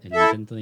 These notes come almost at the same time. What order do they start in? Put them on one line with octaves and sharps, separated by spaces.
E5 A4 E4